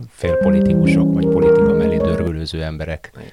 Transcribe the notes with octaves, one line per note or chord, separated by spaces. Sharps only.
C5
G3
E3
C#4
A#4
A#4
G#3
A3
C#5